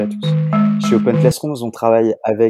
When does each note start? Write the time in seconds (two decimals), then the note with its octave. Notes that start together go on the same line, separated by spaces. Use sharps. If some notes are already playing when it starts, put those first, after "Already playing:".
Already playing: G#3
0.23 D#3
0.53 G#3
0.84 G#3
1.13 D#3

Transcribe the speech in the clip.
à tous. Chez Open Classrooms, on travaille